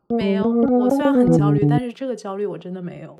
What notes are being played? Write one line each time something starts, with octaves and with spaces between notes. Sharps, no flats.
A#3
G3
A#3
C#4
B3
C#4
C#4
B3
E3
D3
D3